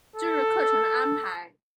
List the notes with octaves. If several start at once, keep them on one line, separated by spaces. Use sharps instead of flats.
A4